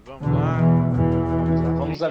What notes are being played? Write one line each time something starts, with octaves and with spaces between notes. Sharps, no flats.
E2 B2 D3
E2 E3
E2 E3